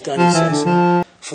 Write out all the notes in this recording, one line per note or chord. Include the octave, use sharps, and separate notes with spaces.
F3
E3
D3
F3